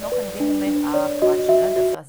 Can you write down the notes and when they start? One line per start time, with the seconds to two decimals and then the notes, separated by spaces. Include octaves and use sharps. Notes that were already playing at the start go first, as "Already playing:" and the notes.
Already playing: D5
0.12 B4
0.40 D4
0.67 D4
0.94 C#5 D5
1.22 F#4 D#5
1.48 F#4 E5
1.76 F#4